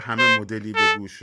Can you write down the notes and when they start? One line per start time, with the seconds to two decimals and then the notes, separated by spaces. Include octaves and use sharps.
0.18 C5
0.76 A4